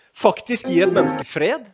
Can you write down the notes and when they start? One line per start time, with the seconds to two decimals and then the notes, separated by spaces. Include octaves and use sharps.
0.64 C4
0.85 F3 G4
0.96 D#3 A#3 C4 C#4 G4 A4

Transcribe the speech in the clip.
faktisk gir et menneske fred.